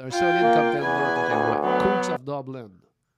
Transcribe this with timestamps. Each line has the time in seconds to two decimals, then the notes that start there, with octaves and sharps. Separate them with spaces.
0.11 F4 G5
0.42 A#3
0.80 E2 B4 G#5
1.30 D2
1.63 F#3 B3